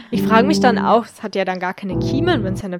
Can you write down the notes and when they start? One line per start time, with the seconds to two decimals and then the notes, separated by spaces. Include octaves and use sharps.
0.13 F#2 D3 F#3 G3 A3 D4
1.91 B1 A2 E3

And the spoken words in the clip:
Ich frage mich dann auch, es hat ja dann gar keine Kiemen, wenn es einen